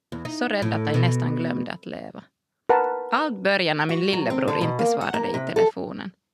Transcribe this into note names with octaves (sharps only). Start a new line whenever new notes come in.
E2
D#4
A2
B2
A#4 B4 F#5 A5
F#4
F#3
C4
D3
B2
A#3
F#5
A#3
C3
A4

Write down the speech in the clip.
Så rädd att jag nästan glömde att leva. Allt började när min lillebror inte svarade i telefonen.